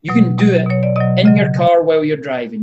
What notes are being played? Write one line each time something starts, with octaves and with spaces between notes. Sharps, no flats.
B2 F#3
B2 F#3
B2 F#3 C#5
D5
B2 F#3 D#5
C#3 F#3 D#5